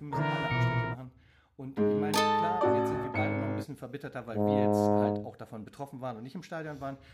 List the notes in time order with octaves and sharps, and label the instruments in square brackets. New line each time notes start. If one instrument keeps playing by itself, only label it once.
[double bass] D3 E3 [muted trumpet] A#4 [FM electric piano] A#5
[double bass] A#1 E3 [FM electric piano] B2 C#7
[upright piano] G#2 G#3
[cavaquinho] A4 D#5 A5
[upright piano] A1 F#4 D5
G#1 C#7
[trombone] G#2